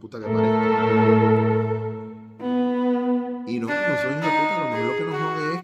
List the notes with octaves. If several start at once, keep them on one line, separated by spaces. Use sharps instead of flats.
A2 A3 A4 A#4
B3
D4
D#4
G#4
F#4